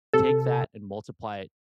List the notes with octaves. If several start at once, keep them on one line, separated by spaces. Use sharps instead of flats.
C3 A4